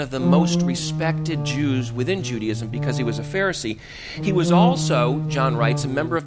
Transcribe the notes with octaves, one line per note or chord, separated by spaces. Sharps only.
F3
F3
D#3
D3
A#2
A#2
B2
A#2
D3
D#3
F3
D#3
D#3
D3
B2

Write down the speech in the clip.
of the most respected Jews within Judaism because he was a Pharisee. He was also, John writes, a member of